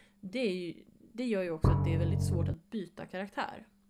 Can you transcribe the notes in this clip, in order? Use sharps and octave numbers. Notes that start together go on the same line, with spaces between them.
E1 F#2 C#3 D4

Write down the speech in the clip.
Det, är ju, det gör ju också att det är väldigt svårt att byta karaktär.